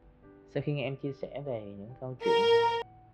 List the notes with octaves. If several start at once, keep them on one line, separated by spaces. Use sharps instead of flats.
A#4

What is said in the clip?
Sau khi nghe em chia sẻ về những câu chuyện ờ,